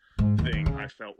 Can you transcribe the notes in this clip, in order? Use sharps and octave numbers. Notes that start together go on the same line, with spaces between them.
G#2
D#2
D#2
C#3